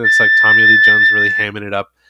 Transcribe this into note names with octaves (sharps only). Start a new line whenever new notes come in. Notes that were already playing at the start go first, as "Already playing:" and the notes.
A6